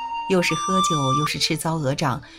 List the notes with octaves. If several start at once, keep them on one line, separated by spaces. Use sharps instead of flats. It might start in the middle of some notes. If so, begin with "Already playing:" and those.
Already playing: A#5
D6